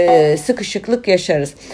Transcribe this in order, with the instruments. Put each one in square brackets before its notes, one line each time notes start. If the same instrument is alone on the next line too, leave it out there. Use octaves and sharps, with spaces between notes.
[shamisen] F#5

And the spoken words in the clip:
sıkışıklık yaşarız.